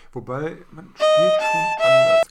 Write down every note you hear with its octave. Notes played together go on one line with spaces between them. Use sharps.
D#5
A5
E5